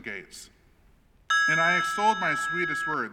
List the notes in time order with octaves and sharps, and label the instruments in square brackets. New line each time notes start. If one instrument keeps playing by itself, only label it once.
[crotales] E6 G#6